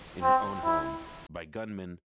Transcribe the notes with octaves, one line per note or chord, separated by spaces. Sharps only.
C4
E4